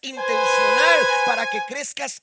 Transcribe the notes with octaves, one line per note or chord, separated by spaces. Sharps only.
B4 C5 G#5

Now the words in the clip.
intencional para que crezcas